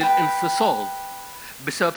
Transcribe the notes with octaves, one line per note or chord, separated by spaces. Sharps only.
B4 G5